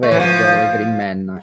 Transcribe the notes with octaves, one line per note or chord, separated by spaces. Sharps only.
A3
E3
F3